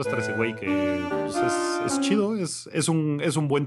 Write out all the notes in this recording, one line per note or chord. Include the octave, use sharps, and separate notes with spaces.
A2 B4
D4
D#2 G#3 D4 G4 D5
D4 D#4 F4
C4 C#4